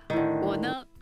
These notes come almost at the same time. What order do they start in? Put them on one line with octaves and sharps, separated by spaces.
D#3 A2 D3